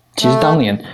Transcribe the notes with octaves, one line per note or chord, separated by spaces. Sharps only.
A3